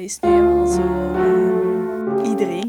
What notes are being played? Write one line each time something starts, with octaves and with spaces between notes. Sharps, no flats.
D2 F4
F#3
A3 F#4
A3
C#3 G4